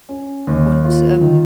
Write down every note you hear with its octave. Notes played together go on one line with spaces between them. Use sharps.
C#4
D#2
F4
D#3